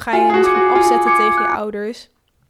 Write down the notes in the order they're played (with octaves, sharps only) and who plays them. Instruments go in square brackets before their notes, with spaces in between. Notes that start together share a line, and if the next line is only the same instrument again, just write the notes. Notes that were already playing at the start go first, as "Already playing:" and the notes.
[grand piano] F4 [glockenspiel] G#5
[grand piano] G#4
F#4
[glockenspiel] D6 G#6 C#7
[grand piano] F#4
[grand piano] F4 [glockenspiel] G#5
[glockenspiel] D6 G#6 C#7
F#6